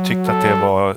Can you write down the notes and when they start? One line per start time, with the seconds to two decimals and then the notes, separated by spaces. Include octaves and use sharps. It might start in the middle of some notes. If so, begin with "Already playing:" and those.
Already playing: F#3
0.27 A4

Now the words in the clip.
tyckte att det var